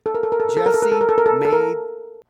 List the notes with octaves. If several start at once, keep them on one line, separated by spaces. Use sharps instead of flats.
A4
A#4
A4
A#4
A4
A#4
A4
A#4
A4
A#4
A4
A#4
A4
A#4
A4
A4
A#4